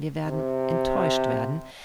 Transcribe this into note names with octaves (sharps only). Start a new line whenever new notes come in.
C3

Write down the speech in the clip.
Wir werden enttäuscht werden,